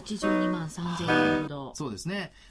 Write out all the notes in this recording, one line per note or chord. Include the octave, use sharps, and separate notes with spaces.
F#3 B3 D#4
G3 B3 D#4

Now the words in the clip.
82万3000円ほど、はい、そうですね。